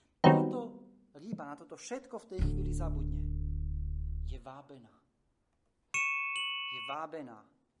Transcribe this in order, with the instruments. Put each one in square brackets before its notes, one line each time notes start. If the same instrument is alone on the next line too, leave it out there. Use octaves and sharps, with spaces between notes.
[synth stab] D#3 F#3 D#4 [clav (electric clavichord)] G3 B3 C4
[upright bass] D1 D3
[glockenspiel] C#6 C#7 D#7 E7
F#7